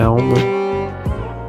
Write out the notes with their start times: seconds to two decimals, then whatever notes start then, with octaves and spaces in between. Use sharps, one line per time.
0.17 G3